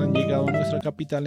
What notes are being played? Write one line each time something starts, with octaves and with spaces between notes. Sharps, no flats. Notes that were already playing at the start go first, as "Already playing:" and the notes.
Already playing: G#2 E3 G3
D#5
F5
E5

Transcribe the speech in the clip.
han llegado a nuestra capital